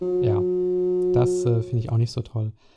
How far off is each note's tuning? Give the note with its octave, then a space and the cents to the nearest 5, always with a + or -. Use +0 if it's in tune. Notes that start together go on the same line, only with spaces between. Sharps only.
F#3 -40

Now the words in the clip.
Ja, das äh, finde ich auch nicht so toll.